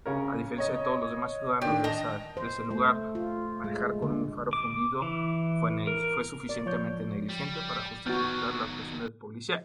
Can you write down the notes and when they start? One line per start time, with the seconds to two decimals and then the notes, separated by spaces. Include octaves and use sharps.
0.06 C#3 C#4 A#4
0.58 C#5 D#5
1.62 D#3 D4 G4
1.84 D#5 A5 A#5
2.37 C5
2.71 A3
3.15 F4
3.64 G#3
4.02 D3
4.53 D6
5.02 E3
5.87 A#4
6.49 D5
6.66 F3 C#5 G6
7.29 G3
8.06 D#3 F#3 B3 F#4 F6 G6 A6